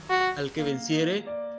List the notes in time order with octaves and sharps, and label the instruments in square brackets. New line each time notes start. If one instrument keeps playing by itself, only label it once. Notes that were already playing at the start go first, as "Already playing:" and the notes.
[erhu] F#4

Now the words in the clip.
Al que venciere,